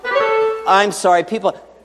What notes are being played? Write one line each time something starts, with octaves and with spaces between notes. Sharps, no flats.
B4
G4
C#5
A4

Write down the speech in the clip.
I'm sorry, people.